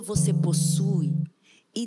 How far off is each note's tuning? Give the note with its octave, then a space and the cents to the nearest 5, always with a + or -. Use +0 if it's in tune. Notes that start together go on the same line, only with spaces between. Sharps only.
D3 +0 F3 -35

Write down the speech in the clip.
você possui e